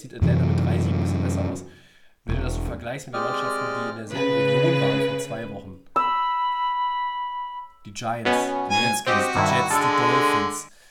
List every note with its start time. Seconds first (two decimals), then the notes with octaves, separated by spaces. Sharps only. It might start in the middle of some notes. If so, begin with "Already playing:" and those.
0.22 F#2 C3 E3 F#3
2.29 E1
3.13 G#3 C4 G4 D5 D#5 F6
4.11 C#3 B4
5.96 B5 E6
8.25 B2 B3 C#4
8.70 G#5
9.06 C4 F#4 G4 D#5
9.36 G2 D#3 E4
9.70 D3 G#3 A4